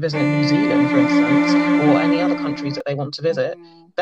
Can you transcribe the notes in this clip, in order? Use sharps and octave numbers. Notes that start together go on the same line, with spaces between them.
F3 D4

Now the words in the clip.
visit New Zealand, for instance, or any other countries that they want to visit, mm.